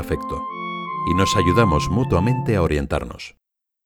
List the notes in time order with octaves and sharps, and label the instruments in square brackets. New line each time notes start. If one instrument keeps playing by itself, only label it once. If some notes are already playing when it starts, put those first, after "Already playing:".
Already playing: [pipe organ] A3 C4
[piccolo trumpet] C6
[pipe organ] F3 A3 [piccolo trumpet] C#6
[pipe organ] D#3 F#3 [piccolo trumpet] C6
[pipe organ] C#3 F3
[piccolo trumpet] A5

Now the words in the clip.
afecto, y nos ayudamos mutuamente a orientarnos.